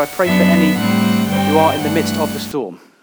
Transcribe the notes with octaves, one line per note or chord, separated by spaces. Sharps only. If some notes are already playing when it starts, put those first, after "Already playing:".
Already playing: F#5
F#2 F#3 B3 D4 E5
A2 G3 C4 F#5
G2 D3 G3 C4 G5
G2 E3 A3 D4 F#5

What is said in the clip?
I pray for any who are in the midst of the storm,